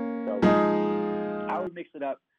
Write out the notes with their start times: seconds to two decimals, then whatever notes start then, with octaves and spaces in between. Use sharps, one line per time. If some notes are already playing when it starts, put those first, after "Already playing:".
Already playing: A#3 C#4
0.42 F3 G#3 D#4 G#4